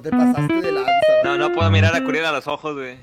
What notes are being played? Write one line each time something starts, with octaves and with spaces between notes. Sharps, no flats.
B3
D3
E4
G4
F5
D#5
F4
G2
C4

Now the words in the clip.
te pasaste de lanza, vato. No, no puedo mirar a Curiel a los ojos, güey.